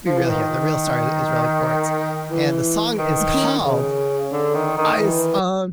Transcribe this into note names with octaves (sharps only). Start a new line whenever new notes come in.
F3
E3
D#3
E3
D#3
C#3
D3
D#3
D#3
E3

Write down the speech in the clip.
be real here. The real star is Rolling Quartz, and the song is called "Ice on